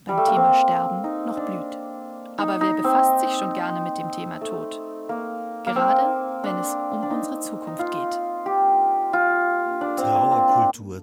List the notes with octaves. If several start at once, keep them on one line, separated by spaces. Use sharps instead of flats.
G3
A3
A#3
C4
D#4
D4
D#4
D#4
C4
A3
A#3
A#3
C4
D4
D4
D#4
D#4
F4
G4
F4
D4
C4
A#3
C4
D4